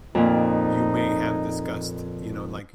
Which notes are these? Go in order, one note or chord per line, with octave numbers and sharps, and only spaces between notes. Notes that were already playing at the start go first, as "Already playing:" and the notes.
F2 A#2 D#4